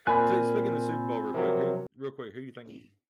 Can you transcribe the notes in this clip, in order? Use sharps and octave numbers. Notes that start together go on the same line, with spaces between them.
A#2 C4 F4 A#4 G#5 B5 F#6
C3 F3 F#3 A#4